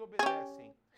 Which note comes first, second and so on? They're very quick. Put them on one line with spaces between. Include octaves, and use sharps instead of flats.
G#4 C#4 G4